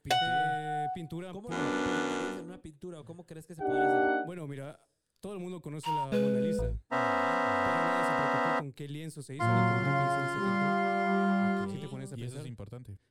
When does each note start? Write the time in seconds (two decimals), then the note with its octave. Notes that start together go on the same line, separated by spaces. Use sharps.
0.11 F#5
1.51 F#2 B3 D4
3.60 A#3 D4 D#4 G4 F#5
5.85 A#5
6.12 G#3 B4
6.59 A1
6.92 B3 C#4 C5 E5 A#5
9.40 A#2 F#3 F4 F5 C6
9.81 C#3
10.34 G3